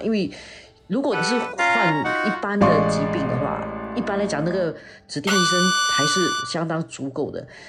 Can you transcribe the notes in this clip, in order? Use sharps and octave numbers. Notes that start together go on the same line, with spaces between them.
G4 A4 B4 F#5
C#4 F4 F5 A#5
D#4 F4 F#4 F#5
A1 G#3 D5 F5 C6 C#6
D6 F#6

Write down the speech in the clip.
因为如果你是患一般的疾病的话，一般来讲那个指定医生还是相当足够的。